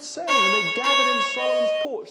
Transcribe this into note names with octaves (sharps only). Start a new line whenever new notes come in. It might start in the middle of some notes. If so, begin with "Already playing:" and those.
C#5
C#5
D#5